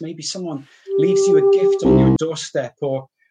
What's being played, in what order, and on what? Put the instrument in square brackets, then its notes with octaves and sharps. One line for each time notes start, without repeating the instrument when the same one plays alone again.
[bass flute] G4
[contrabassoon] C2 [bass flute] D#4